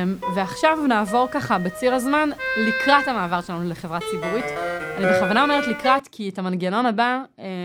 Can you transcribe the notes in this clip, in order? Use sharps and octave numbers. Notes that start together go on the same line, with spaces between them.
B4
D#5
C5
A4
E3
D3
F3
D#3
F#3
B4
B4
D4
C#5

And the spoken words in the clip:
ועכשיו נעבור ככה בציר הזמן לקראת המעבר שלנו לחברה ציבורית. אני בכוונה אומרת לקראת, כי את המנגנון הבא, אה,